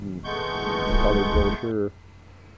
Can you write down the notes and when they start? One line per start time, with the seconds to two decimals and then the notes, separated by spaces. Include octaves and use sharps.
0.24 G#3 A3 B3 C#6 G6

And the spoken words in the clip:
and the colored brochure.